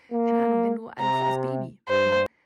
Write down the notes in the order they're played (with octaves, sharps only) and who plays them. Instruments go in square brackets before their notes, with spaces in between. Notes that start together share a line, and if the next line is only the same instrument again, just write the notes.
[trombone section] A#3
[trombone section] C3 [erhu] A#5
[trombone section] G2 [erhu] C5